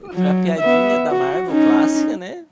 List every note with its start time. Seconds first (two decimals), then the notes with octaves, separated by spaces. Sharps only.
0.13 F#3
0.60 B3 E5
1.11 F#4
1.49 C#4 D#4